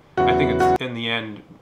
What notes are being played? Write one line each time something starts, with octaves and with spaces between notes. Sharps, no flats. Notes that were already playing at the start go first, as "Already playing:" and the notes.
E2 C#3 F#3 B3 E4 F#4
F#4